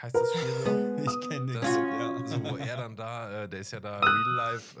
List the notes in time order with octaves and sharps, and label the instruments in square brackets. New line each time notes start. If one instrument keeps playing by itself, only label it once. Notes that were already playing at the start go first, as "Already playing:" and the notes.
[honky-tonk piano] A#4 B4
[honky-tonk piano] G#3 [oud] B3
[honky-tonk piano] D#6
[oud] C#4 F4 F#4
[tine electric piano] D#6 [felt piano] E6 F#6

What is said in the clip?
heißt das Spiel so. Ich kenne den Das- Clip, ja. So, wo er dann da, äh, der ist ja da real life